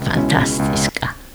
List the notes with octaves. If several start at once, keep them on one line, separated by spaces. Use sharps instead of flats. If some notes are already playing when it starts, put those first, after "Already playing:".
Already playing: C#2
B2 G#3 C#4 E4
C#2